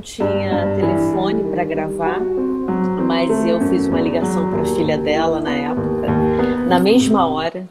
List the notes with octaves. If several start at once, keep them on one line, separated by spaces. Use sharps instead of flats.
G2
G2
E3
G3
D#3
G3
F#4
C4
F#3
C4
A3
F#2
E2
F#3
D#2
D#2
E4
B3
D#2
D#2
B3
C3
C3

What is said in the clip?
tinha telefone para gravar, mas eu fiz uma ligação para a filha dela na época. Na mesma hora,